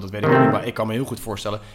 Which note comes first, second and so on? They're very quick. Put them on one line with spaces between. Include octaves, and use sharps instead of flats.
D#3 C3 D#4 C4 A3